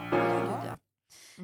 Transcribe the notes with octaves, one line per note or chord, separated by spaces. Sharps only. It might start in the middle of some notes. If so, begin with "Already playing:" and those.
Already playing: A#1
A#2 F3 A#3 C#4
A#2